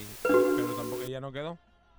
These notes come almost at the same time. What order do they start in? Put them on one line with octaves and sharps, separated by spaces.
B4 D4 F#4